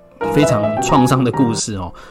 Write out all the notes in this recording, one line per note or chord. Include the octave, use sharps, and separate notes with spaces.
G2 E3 G#3 A#4
B4
E5
D#5
E5
C#2 B2 G3 G5
A#5
G#5
G#2 D#3 G3 A#5